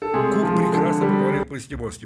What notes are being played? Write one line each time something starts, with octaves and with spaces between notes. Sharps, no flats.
A4
C3 G#3 G#4
F3 G#3
D3
G3